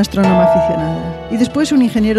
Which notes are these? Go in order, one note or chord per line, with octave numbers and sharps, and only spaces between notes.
E3 A#3 A5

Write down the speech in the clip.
astrónoma aficionada. Y después un ingeniero